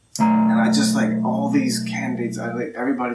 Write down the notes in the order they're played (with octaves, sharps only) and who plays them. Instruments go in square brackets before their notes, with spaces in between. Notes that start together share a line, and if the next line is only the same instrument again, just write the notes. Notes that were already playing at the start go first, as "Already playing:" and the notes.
[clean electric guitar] B1 A3 A#5